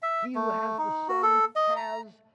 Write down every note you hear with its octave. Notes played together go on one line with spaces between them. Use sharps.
E5
A3
D#4
F#4
A4
D#5
A#5